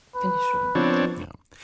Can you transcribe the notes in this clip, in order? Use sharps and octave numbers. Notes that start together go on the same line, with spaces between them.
B4
F3 B3 C4 D4 C#5